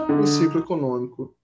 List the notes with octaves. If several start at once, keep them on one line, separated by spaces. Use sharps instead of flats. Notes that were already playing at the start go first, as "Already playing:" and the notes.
Already playing: D#4
D3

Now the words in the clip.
o ciclo econômico